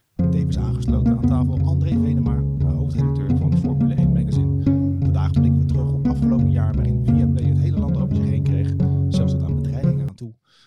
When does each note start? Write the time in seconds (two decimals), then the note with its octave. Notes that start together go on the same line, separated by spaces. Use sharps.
0.19 F2 C#3 F3
0.54 C#2 B2
0.88 C#2 B2 A#3
1.06 A#3
1.22 F2 C#3 B3
1.57 F2 C#3
1.91 F2 C#3 A#3
2.26 C#2 C#3
2.60 D#2 C#3
2.95 D#2 C#3
3.29 F2 C#3 B3
3.41 D#3
3.52 F3
3.64 D#2 C#3 B3
3.81 A#3
3.98 C#2 C#3 F3
4.32 F#2 C#3
4.66 F#2 C#3 C#4
5.02 F2 C#3
5.36 F2 C#3 A#3
5.70 D#2 C#3
6.05 C#2 C#3 B3
6.22 A#3
6.39 F#2 C#3
6.74 C#2 B2
7.08 F2 C#3 A#3
7.42 F#2 C#3
7.76 D#2 C#3 G#3
7.88 F3
7.99 F#3
8.11 F#2 C#3 G#3
8.45 F#2 C#3
8.80 C#3 F#3
8.83 F#2
9.14 F2 C#3 F#3
9.49 D#2 C#3
9.83 C#3 F3